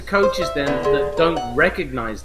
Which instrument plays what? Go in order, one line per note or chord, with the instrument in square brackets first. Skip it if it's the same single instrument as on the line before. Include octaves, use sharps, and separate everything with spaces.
[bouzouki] C5
E5
D3 E3 B3
D3 G#3
A#4
F#5